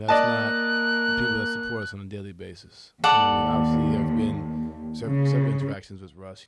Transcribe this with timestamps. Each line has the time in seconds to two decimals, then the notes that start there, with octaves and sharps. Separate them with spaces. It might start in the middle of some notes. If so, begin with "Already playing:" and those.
0.08 A#3 D5 D#5 A5 F#6
3.04 D#2 A4 D5 F#5
5.06 C#3